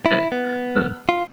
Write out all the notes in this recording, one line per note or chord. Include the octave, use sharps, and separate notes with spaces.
E4
B3
F4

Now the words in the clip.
哎，嗯，